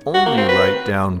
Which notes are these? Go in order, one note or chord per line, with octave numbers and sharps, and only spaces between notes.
F#4
A#3
C4
B4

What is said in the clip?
only write down